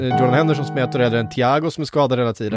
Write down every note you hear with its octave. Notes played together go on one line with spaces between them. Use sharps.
D#3 G#3 F#5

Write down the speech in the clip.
eh, Jordan Henderson som är ett år äldre, en Thiago som är skadad hela tiden.